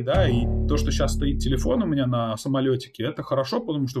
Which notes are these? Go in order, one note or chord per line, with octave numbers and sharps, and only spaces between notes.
D1 D2